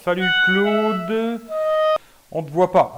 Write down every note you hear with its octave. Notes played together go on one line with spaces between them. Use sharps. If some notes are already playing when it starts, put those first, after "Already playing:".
F#5
E5
D#5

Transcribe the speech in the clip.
Salut Claude. On ne te voit pas.